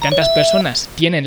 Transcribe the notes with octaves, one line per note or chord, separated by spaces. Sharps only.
A#5
C#5
E5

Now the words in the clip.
tantas personas tienen